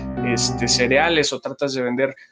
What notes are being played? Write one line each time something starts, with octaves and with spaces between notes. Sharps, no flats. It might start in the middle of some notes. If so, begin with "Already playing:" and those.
Already playing: C2
B2 F#4
C2 G4